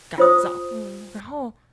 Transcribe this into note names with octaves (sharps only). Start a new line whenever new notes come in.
F4 C5 D#6